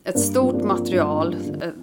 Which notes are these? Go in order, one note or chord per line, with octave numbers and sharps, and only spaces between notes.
G2 A#3 D4
F3 C4
A#3 D4
F3
G2
G2
D3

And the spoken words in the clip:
ett stort material, eh,